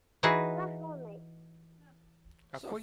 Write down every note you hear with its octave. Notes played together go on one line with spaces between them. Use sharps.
E3 D#4 E4 F#4 G#4 B4